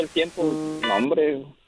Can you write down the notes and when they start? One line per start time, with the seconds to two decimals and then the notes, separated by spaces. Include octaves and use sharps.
0.40 D#3
0.83 B4 D5